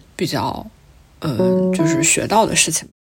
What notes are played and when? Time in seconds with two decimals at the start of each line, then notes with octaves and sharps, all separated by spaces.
1.39 F#3
1.79 E4